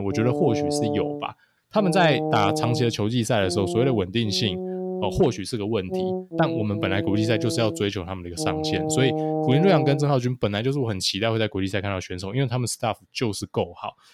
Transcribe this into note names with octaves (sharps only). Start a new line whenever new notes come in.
D3
D#3
F3
F#3
F#3
E3
E3
D#3